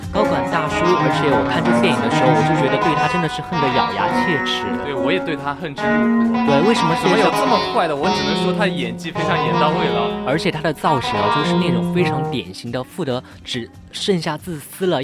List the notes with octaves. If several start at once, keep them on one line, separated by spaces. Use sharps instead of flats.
F3 C#4
F#3
G#3
G#3 D#4
A#3
D#3
C#3
B2 C#4
B2
A#3
A#2
B2 B3
C#3
D#3
D#3
D#3
F3
G#3
B3
B3
A#3
B3
A#3
F3
F#3 B3
B3
C#4
G#3 A#3
B3
C#4
B3
A#3
B3
C#4
B3
G#3
F#3
F#3 G#3
F3
D#3 G#3
B3
F3
A#3
F#3 G#3
A#3
B3
G#3
A#3
F3
D#3